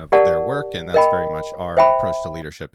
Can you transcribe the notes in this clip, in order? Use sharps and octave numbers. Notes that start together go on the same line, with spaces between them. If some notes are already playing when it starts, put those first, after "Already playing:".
G4 A#4 D5 F#5 A5
A#4 D#5 G5 B5
C5 E5 G5 B5